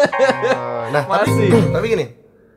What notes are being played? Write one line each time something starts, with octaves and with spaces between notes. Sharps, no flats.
C#5 G5 G#5 A#5 C6 C#6
A1 C3 A#4 C5 C#7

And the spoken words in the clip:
Eh, nah, Masih. tapi tapi gini.